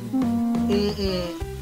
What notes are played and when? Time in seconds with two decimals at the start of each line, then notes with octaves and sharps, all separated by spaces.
0.13 C4
0.23 A#3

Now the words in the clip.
um, um-